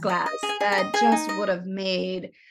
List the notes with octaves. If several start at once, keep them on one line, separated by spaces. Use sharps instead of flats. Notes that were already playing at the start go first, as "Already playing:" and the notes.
D#5
D#5
G#4
G#5
G#4
A#5
D#5
G#4 G#5
D#4
D#5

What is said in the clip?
class that just would have made